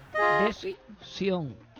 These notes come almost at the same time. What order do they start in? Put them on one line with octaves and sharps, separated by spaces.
D#5 G#4 F4